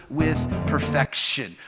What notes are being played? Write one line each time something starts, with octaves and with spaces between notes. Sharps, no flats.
E2 B2 G3
G#3
F2 D3 G3
A3
D3 A#3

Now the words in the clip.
with perfection.